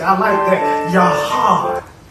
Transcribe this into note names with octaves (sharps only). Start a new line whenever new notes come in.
G4 D5 A5 C6
D4 A4 D#5 A5
D#4 A4 D5
A#4 D#5 A5 C6
F4 A4 C5 G5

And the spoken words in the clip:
I like that. Yahad.